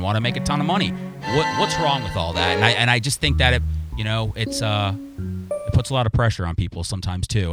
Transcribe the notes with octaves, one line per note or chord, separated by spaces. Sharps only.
C#3 F#3
D#3 C4 A5 F6 G6 B6
C#4 G#4 A#4 B4 D5 D#5
D#2
A#1
C#4
F#2
D5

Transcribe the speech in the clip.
Want to make a ton of money. What what's wrong with all that? And I and I just think that it you know it's uh it puts a lot of pressure on people sometimes too.